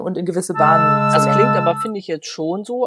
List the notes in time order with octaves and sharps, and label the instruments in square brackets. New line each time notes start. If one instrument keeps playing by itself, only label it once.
[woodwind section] C#3 G#3 A5 E6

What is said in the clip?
und in gewisse Bahnen zu Das lenken. klingt aber, finde ich, jetzt schon so,